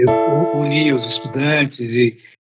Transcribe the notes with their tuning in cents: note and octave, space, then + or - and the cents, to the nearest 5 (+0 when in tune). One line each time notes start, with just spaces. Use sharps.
E4 +30 A4 +0 D5 -20